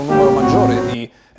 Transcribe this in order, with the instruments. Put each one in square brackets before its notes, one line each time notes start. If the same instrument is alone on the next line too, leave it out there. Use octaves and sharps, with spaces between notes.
[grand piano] A1 A2 G3 A#3 [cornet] G4
[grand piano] A1 A2 F#3 C4 [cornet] F#4
[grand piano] A2 F#3 C4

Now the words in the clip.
un numero maggiore di